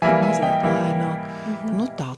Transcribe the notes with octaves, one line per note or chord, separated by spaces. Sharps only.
E3 G3 A#3 E4 E5 G#5
E5 G#5
D#5 G5
E3 G3 A#3 E4